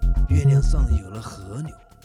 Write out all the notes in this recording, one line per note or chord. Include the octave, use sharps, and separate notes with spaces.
F1
F#1
F2
C#3
D#1
G#1
D2